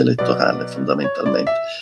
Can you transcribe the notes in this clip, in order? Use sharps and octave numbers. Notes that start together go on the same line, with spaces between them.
B2 F#3 B3 D5
C#5
D5
E5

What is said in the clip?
elettorale fondamentalmente,